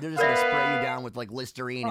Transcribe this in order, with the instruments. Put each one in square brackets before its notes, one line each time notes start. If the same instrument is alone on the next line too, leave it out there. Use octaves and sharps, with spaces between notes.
[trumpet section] B3 B4 [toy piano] A#4 D5 E5 [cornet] F5